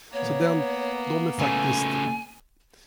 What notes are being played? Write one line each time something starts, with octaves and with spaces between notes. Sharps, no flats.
A#3 B3 C#5
C#3 A3 G#5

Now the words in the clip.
Så den, de är faktiskt,